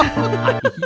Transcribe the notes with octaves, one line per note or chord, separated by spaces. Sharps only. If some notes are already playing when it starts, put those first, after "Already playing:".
Already playing: D4 A4 E5 G5
A#2